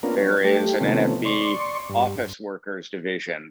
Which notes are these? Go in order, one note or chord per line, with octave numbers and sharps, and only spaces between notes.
A#3 B3 C#4 D4 F4 A#4
F#3 C#5
G3 A3 G4
C3 D#3 F3 A3 B3 C#4
D5 C6 C#6
G2